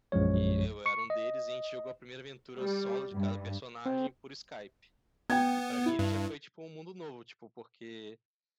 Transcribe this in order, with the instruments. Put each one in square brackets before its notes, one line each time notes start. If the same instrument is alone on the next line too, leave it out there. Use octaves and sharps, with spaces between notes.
[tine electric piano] A#1 F#2 F3 G#3 C#5
C#6 C#7
D#5
[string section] G3
G2
[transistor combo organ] C4
[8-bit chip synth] B3 [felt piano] G5 G#6
[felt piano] E4
[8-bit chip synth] G2